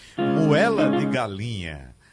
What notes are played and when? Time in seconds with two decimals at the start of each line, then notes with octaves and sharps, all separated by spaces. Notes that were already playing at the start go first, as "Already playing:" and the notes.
0.18 C#3 G#3 C#4 F4
0.78 C#3 G#3 C#4 D#4
0.93 F4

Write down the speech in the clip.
moela de galinha